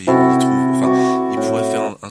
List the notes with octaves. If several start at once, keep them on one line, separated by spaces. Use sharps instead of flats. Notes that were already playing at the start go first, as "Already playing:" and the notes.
C3 E4 F#4 A4
F#4 C#6 D6
A2